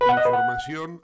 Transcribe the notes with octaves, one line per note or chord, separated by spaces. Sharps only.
B4
F#5
D#5
B4
F#5